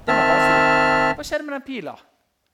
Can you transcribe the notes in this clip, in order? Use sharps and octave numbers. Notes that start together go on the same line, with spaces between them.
D#3 C4 E5 A5 F6